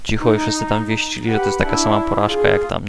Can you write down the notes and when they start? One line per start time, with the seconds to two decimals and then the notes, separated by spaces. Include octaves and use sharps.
0.18 D#4
1.26 G4 B4 F#5
1.64 D4 E4
2.25 F4 G#4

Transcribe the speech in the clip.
cicho i wszyscy tam wieścili, że to jest taka sama porażka jak tam,